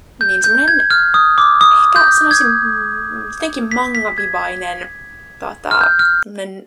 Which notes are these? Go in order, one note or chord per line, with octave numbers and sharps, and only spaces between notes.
G6
G6
G#6
F6
D#6
D6
D#6
G6
G#6
B6
B6
G#6
F6
G6
F6